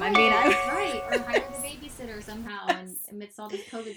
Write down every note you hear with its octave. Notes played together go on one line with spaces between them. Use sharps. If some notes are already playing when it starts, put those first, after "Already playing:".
C#5 F#5 D6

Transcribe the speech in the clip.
I mean, I Right, right, or hire the babysitter somehow, and amidst all this COVID